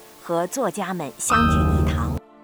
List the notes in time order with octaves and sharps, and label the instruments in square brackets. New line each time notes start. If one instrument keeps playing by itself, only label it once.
[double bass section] F#1 D#2 [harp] D#6 E6 G6